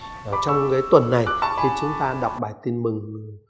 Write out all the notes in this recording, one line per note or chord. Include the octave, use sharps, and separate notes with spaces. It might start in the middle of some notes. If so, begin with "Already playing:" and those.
Already playing: A5 C#6
B5 D6
C#6 E6
D6 F#6
A5 C#6
G#5 B5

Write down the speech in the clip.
ờ, trong cái tuần này khi chúng ta đọc bài tin mừng